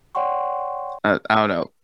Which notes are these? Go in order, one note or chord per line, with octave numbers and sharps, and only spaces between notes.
C#5 D5 F#5 G5 C6 C#6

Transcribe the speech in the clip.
Uh, I don't know.